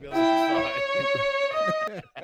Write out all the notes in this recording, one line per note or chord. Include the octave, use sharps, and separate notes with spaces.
E4 G5
C#5
D#5